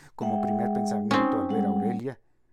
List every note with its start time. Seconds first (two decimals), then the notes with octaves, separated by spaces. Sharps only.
0.21 G#3 E5 F#5 G5
1.11 C4 C#4 D#4
1.49 G3 G#3 F#5